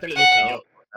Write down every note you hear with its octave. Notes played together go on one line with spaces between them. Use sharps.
F#5